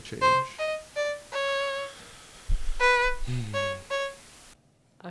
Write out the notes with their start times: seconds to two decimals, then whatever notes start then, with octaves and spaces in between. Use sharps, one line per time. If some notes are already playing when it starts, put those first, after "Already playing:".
0.22 C5
0.59 D#5
0.96 D5
1.33 C#5
2.80 B4
3.54 C#5
3.91 C#5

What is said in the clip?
change? I